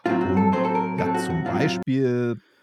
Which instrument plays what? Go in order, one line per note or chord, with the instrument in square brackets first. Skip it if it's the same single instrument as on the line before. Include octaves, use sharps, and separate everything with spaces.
[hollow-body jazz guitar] A2 F#3 C4 F4
F#4
A4
A2 F#3 C4 C5
A4
A#4
A2 F#3 C4 A4
F#4
F#4
A2 F#3 C4 F4
F#4
F4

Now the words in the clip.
und ja zum Beispiel